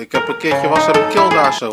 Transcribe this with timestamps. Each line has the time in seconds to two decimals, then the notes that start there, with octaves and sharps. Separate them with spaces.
0.15 A#4
0.51 C#3
0.76 D#4
0.94 A4
1.17 E4
1.31 G#4
1.44 A5